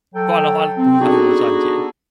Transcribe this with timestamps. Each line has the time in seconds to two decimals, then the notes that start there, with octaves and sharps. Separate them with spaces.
0.14 F#3 A4 G5
0.77 C4
1.00 B3 D4 D#4 F#4 G#4 A4